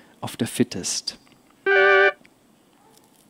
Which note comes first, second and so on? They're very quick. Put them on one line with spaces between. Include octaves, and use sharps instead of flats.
G4 F#5 D5